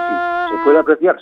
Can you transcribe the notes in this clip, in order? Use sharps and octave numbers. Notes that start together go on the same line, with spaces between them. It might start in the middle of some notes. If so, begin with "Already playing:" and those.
Already playing: F4
E4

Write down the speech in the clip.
Sí. ¿Se puede apreciar?